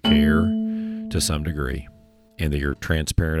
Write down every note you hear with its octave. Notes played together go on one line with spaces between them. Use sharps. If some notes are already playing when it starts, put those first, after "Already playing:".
A3 F#7